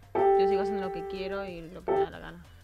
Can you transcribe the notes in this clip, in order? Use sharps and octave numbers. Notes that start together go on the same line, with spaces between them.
G4 A4
G4 A4